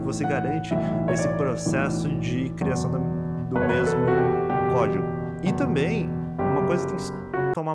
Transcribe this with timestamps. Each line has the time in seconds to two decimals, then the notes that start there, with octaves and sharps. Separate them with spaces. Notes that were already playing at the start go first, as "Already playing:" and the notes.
Already playing: B1 A2 E3
0.24 F#5
0.71 B1 A2 E3 E5
1.08 C#5
1.19 D5
1.65 B1 A2 E3
2.60 F#1 E2 B2
3.54 F#1 E2 B2 B4
3.62 C#5
3.69 B4
3.86 A4
4.08 F#4
4.18 G4
4.50 F#1 E2 B2 G4
5.45 F#1 E2 B2
6.38 G1 F#2 C#3 G4
7.34 C#3 F#4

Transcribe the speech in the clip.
você garante esse processo de criação do mesmo código. E também, uma coisa que tem que tomar